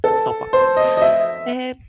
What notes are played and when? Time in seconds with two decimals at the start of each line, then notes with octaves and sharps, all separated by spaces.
0.04 A4
0.53 C5
0.77 D#5
0.97 D#5
1.02 E5